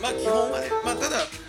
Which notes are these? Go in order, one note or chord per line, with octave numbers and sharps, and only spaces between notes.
C2
A3
C3
A4
E2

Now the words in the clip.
まあ基本はねまあただ